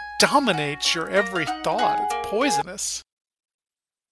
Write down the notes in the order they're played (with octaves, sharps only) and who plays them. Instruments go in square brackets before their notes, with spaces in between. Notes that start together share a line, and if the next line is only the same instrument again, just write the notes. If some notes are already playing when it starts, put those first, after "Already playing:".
Already playing: [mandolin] G#5
C#4
F#4
C#4
A#3 A#5
F5
D#4 F#5
G#4 F#5
A#3
G#4